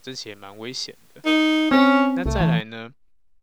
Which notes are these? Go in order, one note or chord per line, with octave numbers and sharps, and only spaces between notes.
D#4
C4 C#4
C2 A3
E3